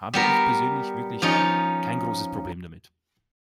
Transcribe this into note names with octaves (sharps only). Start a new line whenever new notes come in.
G3 B3 A#4
F3 C#4 D#4